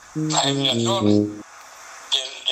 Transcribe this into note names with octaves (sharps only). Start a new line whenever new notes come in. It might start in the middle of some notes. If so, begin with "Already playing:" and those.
D#3
C#3
A#2
G#2